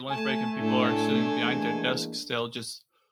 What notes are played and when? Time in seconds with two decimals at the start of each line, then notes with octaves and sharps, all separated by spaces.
0.10 A3 G#5 A5
0.57 A2 D4 A4
1.40 E3 G#3 A#3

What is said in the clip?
lunch break and people are sitting behind their desk still just